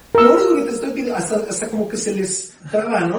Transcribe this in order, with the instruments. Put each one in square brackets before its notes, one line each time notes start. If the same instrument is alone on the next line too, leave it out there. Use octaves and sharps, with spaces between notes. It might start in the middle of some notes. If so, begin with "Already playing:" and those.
[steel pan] A#4 E6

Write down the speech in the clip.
lo único que te estoy pidiendo, hasta, hasta como que se les traba, ¿no?